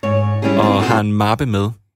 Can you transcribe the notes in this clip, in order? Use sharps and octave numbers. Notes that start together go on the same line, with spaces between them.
G#2 C#5
G3 C#4 E4 G4 G#4
C4
F4 F#4 G#4 A#4 C5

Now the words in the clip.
og har en mappe med,